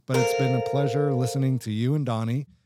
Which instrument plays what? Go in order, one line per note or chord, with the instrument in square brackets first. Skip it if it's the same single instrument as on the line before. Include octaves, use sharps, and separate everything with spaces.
[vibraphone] A4 C5 F5 [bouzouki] A#4